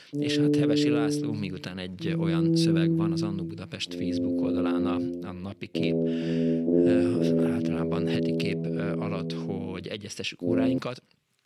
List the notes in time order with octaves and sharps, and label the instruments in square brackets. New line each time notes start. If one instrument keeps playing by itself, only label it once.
[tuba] D3
E3
F2
E2
E2
F2
E2
E2
F2